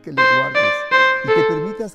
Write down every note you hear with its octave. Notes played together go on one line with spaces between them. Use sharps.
C5
D5
C5
A4